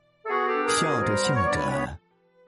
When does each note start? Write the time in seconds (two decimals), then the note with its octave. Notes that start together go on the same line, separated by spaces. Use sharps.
0.25 A4
0.28 B3 F#4 G#4
0.46 G4 A4
0.52 D4
0.64 G#4 A#4
0.76 B2
0.82 G#4 A#4
1.00 G3 A#4 C5
1.24 B3
1.35 C#5
1.45 D4 D5
1.55 B4 C#5
1.70 B3 B4 C#5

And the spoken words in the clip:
笑着笑着，